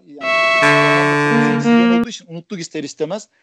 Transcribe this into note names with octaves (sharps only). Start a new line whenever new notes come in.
E5 C#6
D3
A#3
A#3